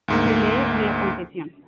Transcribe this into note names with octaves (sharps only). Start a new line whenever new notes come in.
D2 G#2 A#3